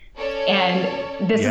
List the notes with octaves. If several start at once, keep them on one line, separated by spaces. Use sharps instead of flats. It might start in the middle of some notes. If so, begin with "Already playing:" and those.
C#4 A4 C#5 D5